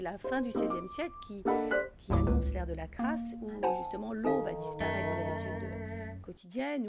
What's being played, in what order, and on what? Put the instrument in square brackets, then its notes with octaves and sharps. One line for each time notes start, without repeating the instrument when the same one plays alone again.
[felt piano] C5
A#3 C4 D#4 D#5
D6
A#3 D4 A4 D#5 F#5 B5
C5 D5 F#6 B6
[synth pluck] G1 D#2 A2 G3 D6
G#1 C#2 B4
A#3
C5 F#5 G#5 A5
[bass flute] D#3 [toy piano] D#4 A4 F5
[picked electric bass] F#2 [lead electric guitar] A3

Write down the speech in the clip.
la fin du XVIe siècle qui qui annonce l'ère de la crasse, où ah, justement l'eau va disparaître des habitudes quotidiennes,